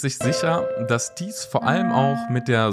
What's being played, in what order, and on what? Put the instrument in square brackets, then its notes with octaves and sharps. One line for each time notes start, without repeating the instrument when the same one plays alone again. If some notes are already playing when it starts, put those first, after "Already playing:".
[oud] C5 E5
[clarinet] A#3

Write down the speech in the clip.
sich sicher, dass dies vor allem auch mit der